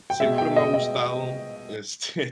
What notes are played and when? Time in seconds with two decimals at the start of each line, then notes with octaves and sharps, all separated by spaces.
0.10 G5
0.20 B2 G#3 E5
0.38 G5
0.56 D#5
0.74 D#5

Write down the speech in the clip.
siempre me ha gustado, este,